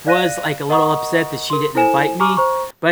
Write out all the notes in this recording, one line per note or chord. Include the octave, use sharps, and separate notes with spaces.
D5 F5 F#6 A#6 D#7
A#4 D#5 F#5 A#5 C#6 D#6
A#4 C6
E4 A4 C5 G#5 E7
G4 G#5 A#5 C#6 D6 F6
C5 A#5 C#6